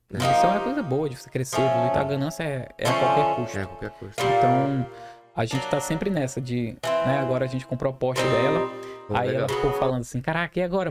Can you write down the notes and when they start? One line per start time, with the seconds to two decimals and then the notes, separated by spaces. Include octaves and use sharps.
0.20 F3 A#3 D#4 G4
1.53 F3 A3 C#4
2.85 D3 F3 A3 C#4
4.18 A#2 G3 A#3
5.51 F#3 A#3 D4
6.83 E3 A3 C4
8.16 A#2 G3 C4 D#4
9.48 C#3 F#3 B3